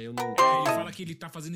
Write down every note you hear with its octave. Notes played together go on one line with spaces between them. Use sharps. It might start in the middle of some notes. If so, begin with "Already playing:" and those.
B3 A#4
C4 G4 C6
E4 A4 D#5